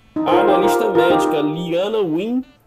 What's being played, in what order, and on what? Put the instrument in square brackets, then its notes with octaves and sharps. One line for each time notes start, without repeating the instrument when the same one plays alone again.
[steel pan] D#4
C5
F4 A#4
D#4 G4
F4 A#4
F4 A#4
D#4 G4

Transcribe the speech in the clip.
a analista médica Liana Wynn